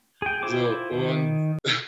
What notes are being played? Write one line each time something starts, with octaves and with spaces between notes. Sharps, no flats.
G#4 G5
E4 F4 C5 D6
D#3